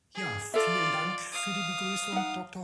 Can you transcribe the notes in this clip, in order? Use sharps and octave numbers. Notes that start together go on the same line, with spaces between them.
G#4
F4 A4 D5 E5
F5 D#6
D#4 F#5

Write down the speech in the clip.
Ja, vielen Dank für die Begrüßung, Dr.